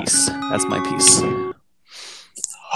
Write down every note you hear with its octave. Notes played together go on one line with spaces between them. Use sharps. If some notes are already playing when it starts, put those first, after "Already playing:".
C#4 F#6
C#4
D#6
F#4
C#6
C#4
F#4
F#4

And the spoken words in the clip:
piece. That's my piece.